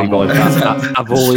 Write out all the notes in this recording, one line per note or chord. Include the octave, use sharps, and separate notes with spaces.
C#3 C4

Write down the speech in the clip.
rivolta esatto. a, a, voi.